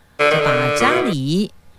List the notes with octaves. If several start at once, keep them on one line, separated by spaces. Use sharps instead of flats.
D3
D#3
D3
A#2
B2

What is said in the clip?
就把家里